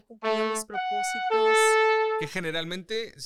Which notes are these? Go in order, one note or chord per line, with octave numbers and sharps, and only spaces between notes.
A3
F#5
A4